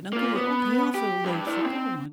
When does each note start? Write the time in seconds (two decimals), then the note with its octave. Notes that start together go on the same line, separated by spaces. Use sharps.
0.13 A#3 F4
0.35 B3
0.95 G4
1.25 G2
1.47 E4 D5
1.66 C4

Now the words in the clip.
dan kun je ook heel veel leed voorkomen.